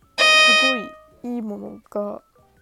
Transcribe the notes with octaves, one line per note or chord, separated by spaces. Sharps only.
D#5